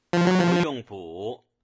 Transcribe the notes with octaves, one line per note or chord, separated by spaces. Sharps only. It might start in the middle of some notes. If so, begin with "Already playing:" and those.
F3
F#3
F3